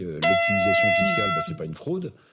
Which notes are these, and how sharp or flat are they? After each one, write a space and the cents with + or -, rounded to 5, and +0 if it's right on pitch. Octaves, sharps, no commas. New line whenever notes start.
E5 +40